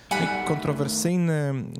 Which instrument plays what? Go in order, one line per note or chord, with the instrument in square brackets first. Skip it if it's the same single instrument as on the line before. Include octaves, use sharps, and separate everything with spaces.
[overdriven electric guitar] D#3 A3 [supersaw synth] G3 [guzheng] F#5 B5 [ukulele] G#5